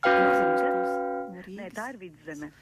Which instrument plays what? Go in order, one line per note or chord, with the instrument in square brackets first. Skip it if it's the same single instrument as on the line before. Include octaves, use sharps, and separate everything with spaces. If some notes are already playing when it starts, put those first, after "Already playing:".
[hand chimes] C#4 F#4 B4 F5 G5 F6